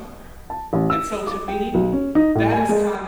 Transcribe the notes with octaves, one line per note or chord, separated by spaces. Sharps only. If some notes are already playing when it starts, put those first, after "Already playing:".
A5
A1
E6
D6
G5
B1
C#4
D#4
A2
G#5
G#3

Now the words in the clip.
other. And so to me, that is kind